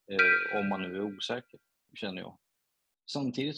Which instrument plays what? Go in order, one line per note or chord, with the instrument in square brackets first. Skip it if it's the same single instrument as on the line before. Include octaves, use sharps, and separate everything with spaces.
[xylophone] F6 G6 B6 D7 D#7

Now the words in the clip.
eh, om man nu är osäker, känner jag. Samtidigt